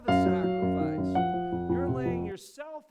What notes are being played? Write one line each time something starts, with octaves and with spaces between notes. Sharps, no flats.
F#2 F5
F#3
F#3
F#2
D#3
F#2
F3 F#5
F3
F2
F2
C3
F2